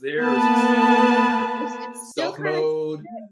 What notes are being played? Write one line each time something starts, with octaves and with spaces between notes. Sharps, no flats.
A#3 B3 B4 A5